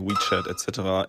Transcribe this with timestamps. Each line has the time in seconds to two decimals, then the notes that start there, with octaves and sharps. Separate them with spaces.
0.10 D#6
0.15 E6
0.21 D#6